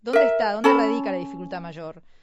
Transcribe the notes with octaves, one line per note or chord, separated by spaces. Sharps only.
A#4 E5
C#4 A4 A5 B5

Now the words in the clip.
¿Dónde está, dónde radica la dificultad mayor?